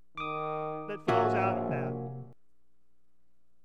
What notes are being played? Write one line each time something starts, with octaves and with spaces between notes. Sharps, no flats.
D#3 D6 D#6
A#1 A2 A#3 F4 F#4 C#5 E5 G#5
C3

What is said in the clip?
that flows out of that.